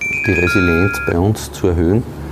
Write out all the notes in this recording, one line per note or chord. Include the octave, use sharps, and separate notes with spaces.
D7
D#7
G#6
D#7
F6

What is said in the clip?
die Resilienz bei uns zu erhöhen.